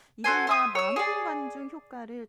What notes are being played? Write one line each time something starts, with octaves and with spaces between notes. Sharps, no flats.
F#4 A4 C5 G#5
C5 E5 D#6
C#5 E6
G#4 D5